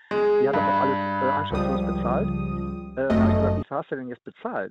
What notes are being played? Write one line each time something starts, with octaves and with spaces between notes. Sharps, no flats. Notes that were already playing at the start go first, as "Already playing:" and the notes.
G#3
G2
C#2 F3 G3 D#6
G1 F#2 A3 D#5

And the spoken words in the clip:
Die hat das auch alles äh, anstandslos bezahlt. Äh, dann habe ich gesagt, wie viel hast du denn jetzt bezahlt?